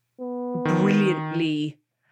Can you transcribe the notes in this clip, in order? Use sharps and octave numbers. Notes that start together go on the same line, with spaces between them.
B3
D#3